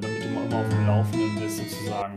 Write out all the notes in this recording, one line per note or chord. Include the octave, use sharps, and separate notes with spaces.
A4
C#4
A2
G#2
E4
E4
D#4
B4
B3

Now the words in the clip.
damit du immer auf dem Laufenden bist sozusagen.